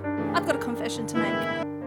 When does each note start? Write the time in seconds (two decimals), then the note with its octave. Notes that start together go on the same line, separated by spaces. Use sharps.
0.17 C#3 E3 A3
1.15 A2 E3 G#3 B3 E4